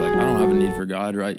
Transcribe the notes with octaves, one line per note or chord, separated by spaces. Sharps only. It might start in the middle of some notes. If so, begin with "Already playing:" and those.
Already playing: F#4 G#4
F#3
F#4 A4
F#4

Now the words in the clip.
like, I don't have a need for God, right?